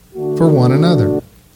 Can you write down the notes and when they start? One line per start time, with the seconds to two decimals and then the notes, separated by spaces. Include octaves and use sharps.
0.15 D3 A3 D4 F#4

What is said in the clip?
for one another.